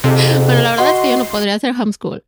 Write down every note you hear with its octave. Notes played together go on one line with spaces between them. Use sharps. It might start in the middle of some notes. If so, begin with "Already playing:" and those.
F2 G#2 C3
F#4 D#5 C6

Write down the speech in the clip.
bueno, la verdad es que yo no podría hacer homeschool.